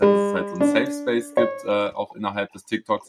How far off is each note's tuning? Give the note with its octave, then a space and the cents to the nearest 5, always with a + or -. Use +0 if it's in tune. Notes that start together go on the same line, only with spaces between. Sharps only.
G3 +45
D4 -25
C#5 -20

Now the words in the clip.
halt, dass es halt so ein Safe Space gibt, äh, auch innerhalb des TikToks.